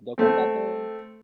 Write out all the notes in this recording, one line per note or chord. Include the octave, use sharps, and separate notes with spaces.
A3 C4